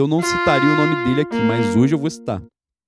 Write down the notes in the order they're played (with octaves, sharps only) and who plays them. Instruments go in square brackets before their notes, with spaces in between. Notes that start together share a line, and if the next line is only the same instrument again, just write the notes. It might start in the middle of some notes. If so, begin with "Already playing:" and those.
[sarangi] F4
A#3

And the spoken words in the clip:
eu não citaria o nome dele aqui, mas hoje eu vou citar.